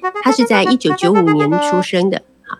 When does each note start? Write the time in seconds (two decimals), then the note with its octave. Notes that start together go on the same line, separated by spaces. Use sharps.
0.03 F#4
0.15 G#4
0.28 A4
0.40 A#4
0.52 B4
0.65 F#4
0.90 F#4
1.02 G4
1.14 A4
1.27 G#4
1.39 G#4
1.51 D4